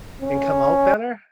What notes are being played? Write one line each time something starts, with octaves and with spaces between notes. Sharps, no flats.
C#4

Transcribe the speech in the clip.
and come out better.